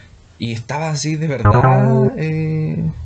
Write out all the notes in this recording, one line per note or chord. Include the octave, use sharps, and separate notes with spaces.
G#2
B2
C3